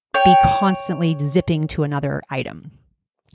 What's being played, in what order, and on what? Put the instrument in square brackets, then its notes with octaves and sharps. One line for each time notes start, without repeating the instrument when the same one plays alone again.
[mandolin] C#5 G5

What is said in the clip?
be constantly zipping to another item.